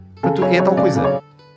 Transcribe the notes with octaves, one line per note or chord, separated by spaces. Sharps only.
C#3 A4
F#3 C#5
F#3 C#5
C#3 D5
C#3
C#5